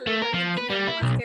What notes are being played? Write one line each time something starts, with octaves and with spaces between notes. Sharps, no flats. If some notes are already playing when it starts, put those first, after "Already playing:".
A3
A#4
F3
B4
G3
E4
B1